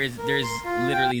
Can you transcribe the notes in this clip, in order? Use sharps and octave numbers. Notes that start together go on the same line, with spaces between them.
A#4
C6
F4
G5